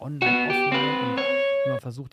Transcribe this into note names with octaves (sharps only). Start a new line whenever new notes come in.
B3 F#4
G4
C4 B4
C#5